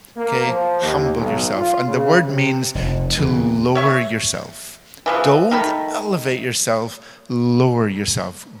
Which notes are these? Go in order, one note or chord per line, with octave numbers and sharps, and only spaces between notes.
A#3
F3
D#2
B1
F4
C#3
C3
F1
E2 C#3 E3
C#5 E5 C#6
E3 F3 G#3
D#3 A3 B5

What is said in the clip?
Okay? Humble yourself. And the word means to lower yourself. Don't elevate yourself, lower yourself.